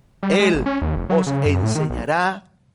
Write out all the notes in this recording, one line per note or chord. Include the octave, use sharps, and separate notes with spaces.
G3
G#3
G#1
C#4
D#2
F1
F#3
C#3
F#2
A2
D#3
B1